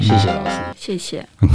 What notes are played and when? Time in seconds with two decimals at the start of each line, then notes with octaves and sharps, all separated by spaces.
0.09 F2 G5
0.28 G3 F5
0.46 F2 F5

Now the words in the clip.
谢谢老师，嗯、谢谢。